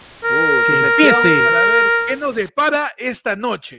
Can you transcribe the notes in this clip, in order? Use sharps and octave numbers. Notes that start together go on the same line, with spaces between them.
A#4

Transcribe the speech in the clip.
Uh, Que empiece. para ver qué nos depara esta noche.